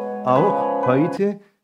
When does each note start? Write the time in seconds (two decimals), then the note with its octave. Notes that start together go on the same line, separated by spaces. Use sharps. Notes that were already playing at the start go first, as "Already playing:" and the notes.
Already playing: B2 G#3 B4 C#5
0.28 C#5
0.35 C#3 F3 G#3 B4
0.83 B4